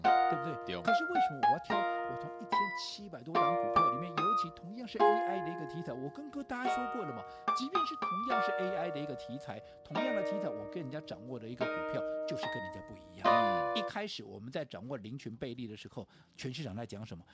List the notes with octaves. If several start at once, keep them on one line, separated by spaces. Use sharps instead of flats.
F4 A#4 D#5 F#5
F5
F#5
G#5
F4 A#4 D#5 A#5
B5
F4 A#4 D5 D6
D6
D#6
F4 G#4
F#4 A#4 D#5
D6
D#6
D6
F#4 A#4 D5
D#4 A#4 D5 A#5
D#4 A#4 D#5
A#5
F4 B4 D5 D#5